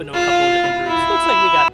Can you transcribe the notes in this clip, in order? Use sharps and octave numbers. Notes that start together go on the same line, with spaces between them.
F4
E4